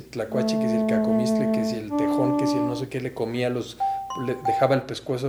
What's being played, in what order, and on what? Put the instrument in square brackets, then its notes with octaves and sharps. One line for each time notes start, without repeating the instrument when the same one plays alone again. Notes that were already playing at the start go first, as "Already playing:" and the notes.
[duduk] A3
D4
[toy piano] G5
C6
G5